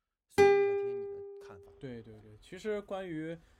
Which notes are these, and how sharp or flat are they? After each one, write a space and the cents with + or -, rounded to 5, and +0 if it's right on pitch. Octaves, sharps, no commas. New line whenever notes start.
G4 +35